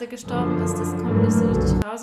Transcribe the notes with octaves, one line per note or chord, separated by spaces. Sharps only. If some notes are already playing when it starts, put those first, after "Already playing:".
F#2 D3 F3
G#2 D3 E3 F#3 A3 A#3
F#1 B1 F#2 A#2 D3